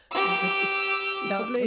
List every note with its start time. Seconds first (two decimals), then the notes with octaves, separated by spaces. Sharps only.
0.11 G4 E6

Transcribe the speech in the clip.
Und das ist ja, Problem.